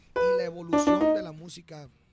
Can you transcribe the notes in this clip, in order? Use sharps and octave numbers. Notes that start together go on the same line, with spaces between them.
B4
D4
D4
D#4